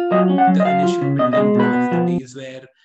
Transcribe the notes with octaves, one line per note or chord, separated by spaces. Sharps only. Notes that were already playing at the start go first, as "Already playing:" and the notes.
Already playing: F4
F#3 D#5
C#4
F#5
F#3
D#5
F#3 F5
F4
C#3
B2 D#5
D#5
G#3
B2 B4
B3
F3